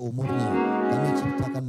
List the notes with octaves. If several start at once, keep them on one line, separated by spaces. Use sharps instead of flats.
B2 G#3 C#4 D#4 F#4
A#3
C#4